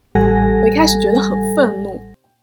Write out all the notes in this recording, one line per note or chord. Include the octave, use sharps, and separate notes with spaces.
A1 G3 A4 F#5 G#5 A#6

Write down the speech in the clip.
我一开始觉得很愤怒，